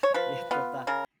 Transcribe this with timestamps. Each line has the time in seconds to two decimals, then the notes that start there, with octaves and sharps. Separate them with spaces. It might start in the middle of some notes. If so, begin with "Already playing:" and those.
0.03 C#5
0.14 F3 B4
0.51 B3 F4
0.87 C#3 A#4